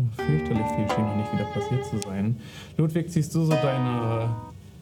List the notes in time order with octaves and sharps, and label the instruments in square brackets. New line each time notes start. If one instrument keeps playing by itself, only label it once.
[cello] D#2 [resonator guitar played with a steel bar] G4
[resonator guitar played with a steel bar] D4
[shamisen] F3 B3 E4 [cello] G#4
[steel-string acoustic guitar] B3 D#4 B4 D#5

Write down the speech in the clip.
Fürchterlich viel schien noch nicht wieder passiert zu sein. Ludwig, ziehst du so deine